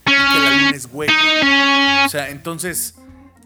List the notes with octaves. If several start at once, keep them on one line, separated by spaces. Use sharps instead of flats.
C#4
D#4
C#4